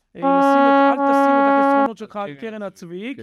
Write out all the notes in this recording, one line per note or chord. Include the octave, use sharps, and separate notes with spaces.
C#4
C#4